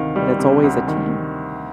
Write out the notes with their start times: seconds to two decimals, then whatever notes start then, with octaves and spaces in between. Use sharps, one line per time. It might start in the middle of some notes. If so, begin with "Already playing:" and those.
Already playing: D2 C3 D#3 F5
0.16 G3
0.39 C3
0.64 D2
0.88 D#3